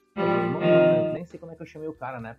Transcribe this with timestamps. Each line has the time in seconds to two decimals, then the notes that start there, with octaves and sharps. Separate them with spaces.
0.16 F3 G3
0.60 D#3 F3